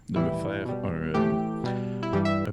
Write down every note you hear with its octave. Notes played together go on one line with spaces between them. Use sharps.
A2 E3 G3 E4
B2 G3
A2 E3 A3 G4
B2 G3
E4
G2 E3 G3 G4
E5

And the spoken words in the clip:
de me faire un, euh, un